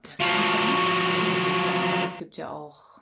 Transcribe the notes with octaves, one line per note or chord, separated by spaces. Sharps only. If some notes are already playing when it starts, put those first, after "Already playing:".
F3 F#3